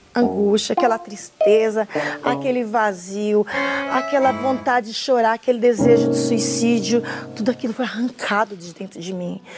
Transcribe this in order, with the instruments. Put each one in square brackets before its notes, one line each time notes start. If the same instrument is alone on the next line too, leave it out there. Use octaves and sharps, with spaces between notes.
[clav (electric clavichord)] F#2
F4
D#5
D3
C#3
[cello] C#4 C5
E5
G#2 E4
[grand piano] G#2 C3 D#3 A3 A#3 C#4